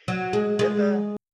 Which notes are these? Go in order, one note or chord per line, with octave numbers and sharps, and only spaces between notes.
F#3
G#3
G#3